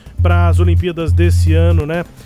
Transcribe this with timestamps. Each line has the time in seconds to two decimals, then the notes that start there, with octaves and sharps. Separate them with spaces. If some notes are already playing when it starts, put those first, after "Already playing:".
0.19 F2
1.08 F2